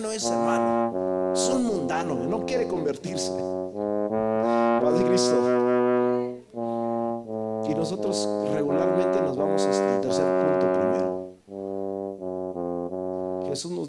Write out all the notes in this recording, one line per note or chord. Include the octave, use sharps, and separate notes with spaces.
A#2
F#2
F2
F#2
G#2
A2
A#2
B2
A#2
A2
G#2
F#2
G2
F#2
G2
F#2
F2
F#2